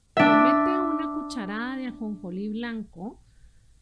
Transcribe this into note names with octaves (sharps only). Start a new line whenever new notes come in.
D4 E5